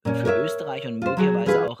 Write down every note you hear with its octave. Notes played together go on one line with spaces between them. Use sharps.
A#2 C#4
A#4 C#5 D5 E5
F4 C5
F#3 F#4 G#4
E3 F4 G#4 B4